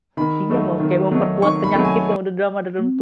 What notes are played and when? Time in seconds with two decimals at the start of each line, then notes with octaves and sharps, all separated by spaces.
0.17 D#3 B5
0.49 F#3 A3 D#4
0.80 D#3
1.12 F#3 A3 D#4
1.42 D#3 C#6
1.64 B5
1.75 F#3 A3 D#4
1.85 G#5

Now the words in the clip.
iya mau kayak memperkuat penyakit yang udah dalam ada dalam Hmm.